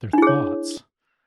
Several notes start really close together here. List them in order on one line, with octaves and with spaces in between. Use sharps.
D4 E4 G#4 C#5